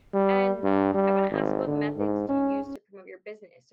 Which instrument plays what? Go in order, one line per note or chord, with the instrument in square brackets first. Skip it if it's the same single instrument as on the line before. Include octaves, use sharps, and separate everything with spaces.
[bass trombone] G3
G2
G3
G#1
D3
G#2
C#4